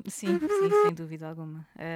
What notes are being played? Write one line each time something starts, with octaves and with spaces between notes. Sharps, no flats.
F4
D#4
G#4
G4
G#4